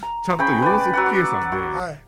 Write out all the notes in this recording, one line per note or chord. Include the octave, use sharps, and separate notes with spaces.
A#5
C#3 C5 G5 B5
B4 D5
F#3 C#5 F#5
D5
F#4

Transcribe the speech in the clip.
ちゃんと4足計算で、はい。